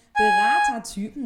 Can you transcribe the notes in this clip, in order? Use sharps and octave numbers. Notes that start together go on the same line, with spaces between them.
G#5